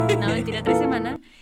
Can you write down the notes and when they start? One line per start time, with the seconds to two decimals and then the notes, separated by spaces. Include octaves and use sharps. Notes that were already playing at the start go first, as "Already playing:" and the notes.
Already playing: A#1 A#2 A3 E4 A#4
0.26 E2
0.67 E3 A#3 F4 A4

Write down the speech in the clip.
no, mentira, tres semanas,